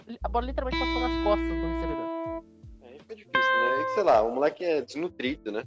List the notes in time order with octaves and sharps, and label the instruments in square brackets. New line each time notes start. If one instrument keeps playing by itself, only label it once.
[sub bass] A#1
[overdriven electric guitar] E4
[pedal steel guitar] C5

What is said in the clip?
Então... A bola literalmente passou nas costas do recebedor. É, fica difícil, né? E, sei lá, o moleque é desnutrido, né?